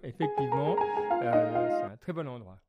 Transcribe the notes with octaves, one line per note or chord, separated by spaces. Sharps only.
G#4 G#5
G#4 G#5
A#4 A#5
G#4 G#5
A#5
G#4 G#5
G#4 G#5
F4 F5
D#4 D#5
F4 F5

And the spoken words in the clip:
Effectivement, euh, c'est un très bon endroit.